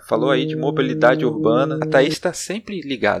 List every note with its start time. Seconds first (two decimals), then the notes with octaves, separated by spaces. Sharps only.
0.13 D#3
1.36 D#3